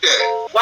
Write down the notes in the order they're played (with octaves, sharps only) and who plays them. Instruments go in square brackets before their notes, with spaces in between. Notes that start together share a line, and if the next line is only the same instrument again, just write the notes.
[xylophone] A4 C5 F5 A#5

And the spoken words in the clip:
that. Well,